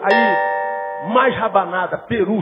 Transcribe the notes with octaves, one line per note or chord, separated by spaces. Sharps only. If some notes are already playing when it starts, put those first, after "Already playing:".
B4 D5 G5 A#5 A6 A#6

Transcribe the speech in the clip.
aí mais rabanada, peru,